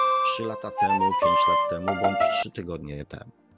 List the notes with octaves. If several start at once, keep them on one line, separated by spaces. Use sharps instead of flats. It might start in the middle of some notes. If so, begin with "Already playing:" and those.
Already playing: C5 D6
G#5
A5
A#5
B5
D5 C6 C#6
F5
F5
E5